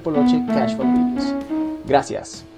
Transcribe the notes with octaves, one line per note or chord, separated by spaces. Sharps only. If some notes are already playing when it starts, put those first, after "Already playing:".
B3
A3
B3
C#4
D#4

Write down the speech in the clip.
Poloche Casual Videos. Gracias.